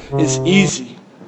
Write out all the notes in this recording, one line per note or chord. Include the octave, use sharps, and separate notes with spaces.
C#3
C3
D3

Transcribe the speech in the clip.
is easy.